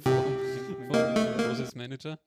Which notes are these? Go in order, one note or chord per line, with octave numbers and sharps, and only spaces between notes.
C3 G4
A#3 D#5
A3
A#3